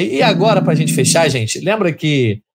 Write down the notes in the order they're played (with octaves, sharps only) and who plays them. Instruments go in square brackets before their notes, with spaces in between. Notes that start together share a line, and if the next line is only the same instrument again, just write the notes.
[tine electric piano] D3 E3 G3 A3 B3 C#4